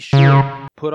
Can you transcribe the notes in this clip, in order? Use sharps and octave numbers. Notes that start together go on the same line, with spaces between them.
C#3